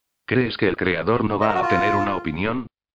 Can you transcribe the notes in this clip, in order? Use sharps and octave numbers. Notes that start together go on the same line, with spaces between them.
D#5
A#4
F#4
F4